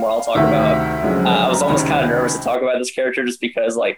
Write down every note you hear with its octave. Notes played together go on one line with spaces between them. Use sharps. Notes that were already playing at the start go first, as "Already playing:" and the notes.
Already playing: F5
D2 C3 D#3 E5
E5
F#1 F#2 D3 F3 G#3
A#5
B5
C#2 C3 D#3